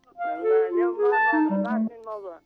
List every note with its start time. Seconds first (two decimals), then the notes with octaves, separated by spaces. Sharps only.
0.18 F5
0.42 A4
0.70 F4
0.98 G#4
1.12 A5
1.33 D#4
1.50 G3
1.68 A3